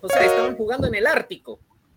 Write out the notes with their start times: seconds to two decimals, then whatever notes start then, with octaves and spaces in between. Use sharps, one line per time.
0.10 C#5
0.13 F5
0.17 D#5
0.20 F#4
0.24 A#4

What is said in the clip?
O sea, estaban jugando en el Ártico.